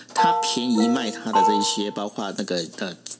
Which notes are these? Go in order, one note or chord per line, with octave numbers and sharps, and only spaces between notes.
A#4 F5 A5 C6
E4 A#4 F5
A#4 D5 A5 C6